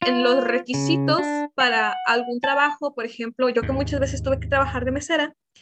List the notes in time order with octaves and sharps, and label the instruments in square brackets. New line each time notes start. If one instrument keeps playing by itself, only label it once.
[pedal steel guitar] F4
C#3
D4
F#5
A5
[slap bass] D#2 G#2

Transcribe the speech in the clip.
en los requisitos para algún trabajo, por ejemplo, yo que muchas veces tuve que trabajar de mesera,